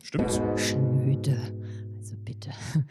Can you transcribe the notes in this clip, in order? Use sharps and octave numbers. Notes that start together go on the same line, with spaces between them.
G#2 B2